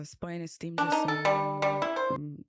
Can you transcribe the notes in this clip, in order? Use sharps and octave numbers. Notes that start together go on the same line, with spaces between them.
D4
D#4
A4
G3
G3
E4
C5